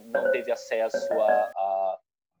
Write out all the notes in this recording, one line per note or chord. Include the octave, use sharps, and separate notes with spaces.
C#5
C5
C#5
D#5
D5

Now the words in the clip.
não teve acesso a, a